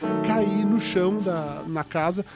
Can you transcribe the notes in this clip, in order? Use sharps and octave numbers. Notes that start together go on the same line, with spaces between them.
D#3 F#3 A3